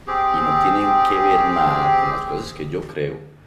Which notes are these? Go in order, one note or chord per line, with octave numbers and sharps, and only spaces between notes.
C4 G4 G#4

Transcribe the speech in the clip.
y no tienen que ver nada con las cosas que yo creo,